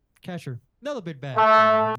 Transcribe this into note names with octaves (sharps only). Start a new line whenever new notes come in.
A3